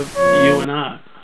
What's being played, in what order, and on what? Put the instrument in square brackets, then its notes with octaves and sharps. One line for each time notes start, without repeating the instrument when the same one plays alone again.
[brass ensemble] F2 C#3 F3 A#3 C#5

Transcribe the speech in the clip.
of you and I?